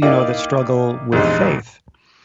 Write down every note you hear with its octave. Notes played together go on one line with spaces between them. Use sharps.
A#3 D#4 E4 G4 D5 F5
A#1 E2 C3 G#3 D#4